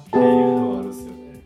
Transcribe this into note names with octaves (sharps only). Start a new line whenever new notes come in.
B3 G4 G#4 A5